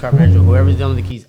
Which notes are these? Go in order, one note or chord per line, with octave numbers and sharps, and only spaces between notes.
C#3
E3
F#2